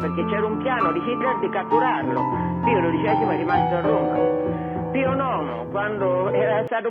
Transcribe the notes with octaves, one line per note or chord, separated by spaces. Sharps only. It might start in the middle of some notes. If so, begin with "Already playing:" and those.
Already playing: F2 D6 E6
A3
D3
D3 D6 E6
A3
A#5 C6
A3
D#3 G#5 A#5
C3
A5 B5
F2
C3 G#5 A#5
D#3
G5 A5
F#3
G5
E2 F#5 G#5
D#3 C5 D5
D#3 B4 C#5
E2
E2
E2
G#3
C3
C3
C3 A4 B4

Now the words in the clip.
perché c'era un piano di Hitler di catturarlo. Pio XII è rimasto a Roma. Pio IX, quando era stato